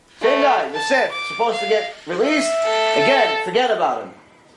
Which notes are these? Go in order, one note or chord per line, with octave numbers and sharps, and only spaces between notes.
A3
A5
D6
F5
E5
A4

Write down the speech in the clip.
Same guy, Yosef, supposed to get released. Again, forget about him.